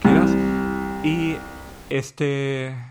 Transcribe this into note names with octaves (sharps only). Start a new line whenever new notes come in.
C2 E3